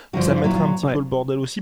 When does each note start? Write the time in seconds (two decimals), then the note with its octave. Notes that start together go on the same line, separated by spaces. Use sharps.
0.13 G2 D3 F3 F#3 F#4
0.29 E4
0.38 F4
0.44 A#2 F#3 E4
0.56 F4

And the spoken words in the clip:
Donc ça mettrait un petit peu le bordel aussi.